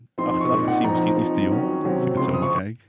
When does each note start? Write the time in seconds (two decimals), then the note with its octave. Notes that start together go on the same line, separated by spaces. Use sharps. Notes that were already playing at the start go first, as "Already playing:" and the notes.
0.18 F3 C4 D#4 C6
0.29 C6
0.41 C#6
0.51 A#2 G#3 D#4
0.68 F#5
0.84 F3 C4 D#4 A#5
1.17 F3 C4 D#4
1.51 D#3 F#3 C#4
1.84 C3 F#3 C4
2.17 C#3 F3 G#3 C4 C6
2.34 D#6
2.42 C#6